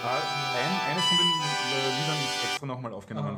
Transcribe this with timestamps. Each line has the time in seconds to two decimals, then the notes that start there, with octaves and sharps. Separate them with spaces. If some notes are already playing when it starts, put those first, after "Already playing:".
Already playing: B3 E4 G4
0.09 G5
0.52 A5
0.96 B5
1.40 B3 D4 G4 G5